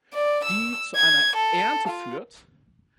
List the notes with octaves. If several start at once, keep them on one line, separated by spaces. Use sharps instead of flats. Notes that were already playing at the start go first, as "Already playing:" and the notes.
D5
E6
G#6
A4
F4